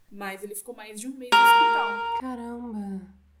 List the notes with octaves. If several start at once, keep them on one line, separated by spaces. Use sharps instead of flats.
A#4